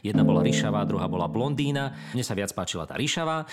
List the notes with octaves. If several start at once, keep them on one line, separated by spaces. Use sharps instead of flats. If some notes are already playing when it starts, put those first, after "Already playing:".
D#3 A3 C4 C#4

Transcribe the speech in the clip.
Jedna bola ryšavá, druhá bola blondína. Mne sa viac páčila tá ryšavá.